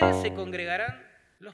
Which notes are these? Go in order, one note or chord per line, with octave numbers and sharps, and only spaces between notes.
F#2 F5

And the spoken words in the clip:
él se congregarán los